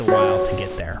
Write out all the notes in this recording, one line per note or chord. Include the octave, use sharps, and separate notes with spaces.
F#4 C#5